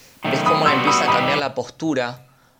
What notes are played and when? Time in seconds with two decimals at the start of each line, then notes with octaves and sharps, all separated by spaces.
0.24 F#2 D#3 A3
0.46 B5 D#6
0.66 G3 B3 F#4 C6 E6
0.87 B5 D#6
1.08 D#3 G3 D#4 G4 B4 B5 D#6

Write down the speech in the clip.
ves cómo le empieza a cambiar la postura.